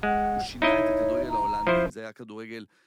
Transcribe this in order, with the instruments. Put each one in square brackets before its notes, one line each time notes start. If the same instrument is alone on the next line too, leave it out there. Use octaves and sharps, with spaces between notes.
[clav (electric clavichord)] G#3 [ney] F#5
[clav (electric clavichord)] D#4 E4 D#5 [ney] C#5
[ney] A#5
[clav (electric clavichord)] F3 E4 C5